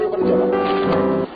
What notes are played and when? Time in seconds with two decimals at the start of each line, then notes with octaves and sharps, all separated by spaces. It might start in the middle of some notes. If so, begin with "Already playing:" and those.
Already playing: F#4
0.21 G2 F#3 B3
0.53 G4
0.83 F#2 E3 G3 C4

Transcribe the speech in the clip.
ఇవ్వని చెప్పాలి